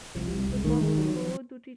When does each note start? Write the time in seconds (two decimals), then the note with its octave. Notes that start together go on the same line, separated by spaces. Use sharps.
0.15 C2 F3
0.27 C2 G3
0.40 G3
0.48 C2 G#3
0.64 D#3 A3
0.81 D#3 G#3
0.98 F#3 G3
1.15 F3